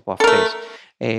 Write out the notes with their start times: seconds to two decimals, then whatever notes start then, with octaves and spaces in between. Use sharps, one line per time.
0.20 A4
0.24 A#4
0.27 A3